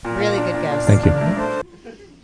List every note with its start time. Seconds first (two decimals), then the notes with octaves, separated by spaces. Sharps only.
0.05 A#2 A#4 D5
0.20 F4
0.37 D4 A#4 D5
0.54 A#2
0.70 D4 D5 F5
0.87 D4
0.92 D5 F5
1.03 D4
1.15 A#4 D5
1.21 A3
1.37 D4 A4 C5